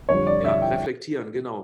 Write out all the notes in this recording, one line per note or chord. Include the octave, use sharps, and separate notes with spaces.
F2 D3 G3 C#5
D5
E5
G5